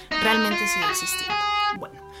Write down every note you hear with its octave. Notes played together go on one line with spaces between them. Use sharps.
D#4
F4
G#4
F#4
G#4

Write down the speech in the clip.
realmente sigue existiendo. Bueno,